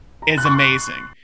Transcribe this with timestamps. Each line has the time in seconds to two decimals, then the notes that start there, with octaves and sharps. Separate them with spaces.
0.22 A#5
0.30 A6
0.38 F#6
0.45 C#6
0.53 C7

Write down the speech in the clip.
is amazing.